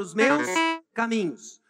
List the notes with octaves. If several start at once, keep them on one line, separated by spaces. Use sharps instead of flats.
C#4
D3
B2
F#3
E4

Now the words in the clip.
os meus caminhos.